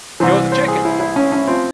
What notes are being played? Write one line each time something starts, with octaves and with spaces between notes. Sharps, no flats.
C2 C3 E3 C5
C5
G#4
E4
E4
C#4
C#4
F3 C4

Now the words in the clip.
kills the chicken.